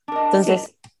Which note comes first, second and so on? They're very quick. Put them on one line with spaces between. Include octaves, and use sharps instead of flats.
D4 A#4 D#5